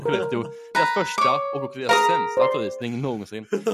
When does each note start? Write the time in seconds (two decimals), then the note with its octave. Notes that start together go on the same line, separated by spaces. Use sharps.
0.05 A#4
0.75 B4 A#5
1.18 C#5 D6
1.89 G#4 A#4 B4 F5 A#5 D#6
2.37 C5 D5 C6